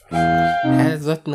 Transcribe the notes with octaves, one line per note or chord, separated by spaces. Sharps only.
E2 F5 G5
C3 D#4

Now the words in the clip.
weiß nicht. Hä, sollten